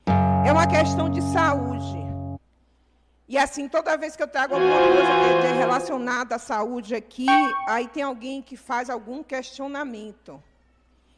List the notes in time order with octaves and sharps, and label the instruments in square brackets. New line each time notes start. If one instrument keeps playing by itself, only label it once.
[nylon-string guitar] F#2 C#3
[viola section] E3 F4 F#4 C5 G#5
[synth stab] G5 C#6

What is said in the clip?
é uma questão de saúde. E assim, toda vez que eu trago alguma coisa que é relacionada à saúde aqui, aí tem alguém que faz algum questionamento.